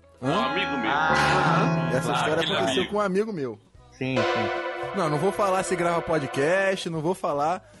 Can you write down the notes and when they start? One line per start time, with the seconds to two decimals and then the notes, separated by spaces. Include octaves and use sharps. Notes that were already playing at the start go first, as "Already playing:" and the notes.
0.25 E2 C#4 G#5
1.10 D2 C5 C6 B6
1.46 E3
4.16 F4 B4 C5 D5 E5 F#5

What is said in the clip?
Um Hã? amigo meu. Ah, sim, Essa claro. história aconteceu amigo. com um amigo meu. Sim, sim. Não, não vou falar se grava podcast, não vou falar.